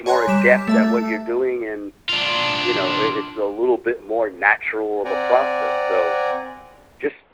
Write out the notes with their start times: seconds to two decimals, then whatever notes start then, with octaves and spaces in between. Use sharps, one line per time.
0.06 C#5 G#5 A#5 C6 F#6
0.27 G3 D6 B6 E7
0.67 A3 E5 A5
2.09 D4 F4
5.05 C4 D5 F#5 G#5 A#5